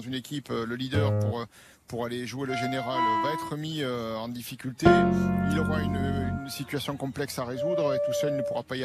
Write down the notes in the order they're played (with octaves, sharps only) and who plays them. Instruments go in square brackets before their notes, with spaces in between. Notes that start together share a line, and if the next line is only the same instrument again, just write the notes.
[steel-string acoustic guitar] G#2
[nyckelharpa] F5
E4 B5
[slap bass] F#1 F#3 A3 [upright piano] F4
[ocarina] D5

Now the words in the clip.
une équipe, euh, le leader pour euh, pour aller jouer le général va être mis euh, en difficulté. Il aura une, une situation complexe à résoudre et tout seul ne pourra pas y